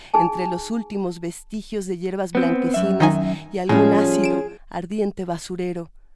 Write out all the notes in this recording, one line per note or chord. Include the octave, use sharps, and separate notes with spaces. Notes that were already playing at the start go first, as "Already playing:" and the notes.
D#4 G#4 G#5 A5
B3 C4
F#2 E5
D#3 D#4 G#5
A2 F3 G3 C#4 G#4
D7 E7